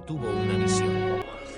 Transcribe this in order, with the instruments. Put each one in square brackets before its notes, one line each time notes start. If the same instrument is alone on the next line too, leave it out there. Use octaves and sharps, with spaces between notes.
[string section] G#1 G#2 F#3 F#4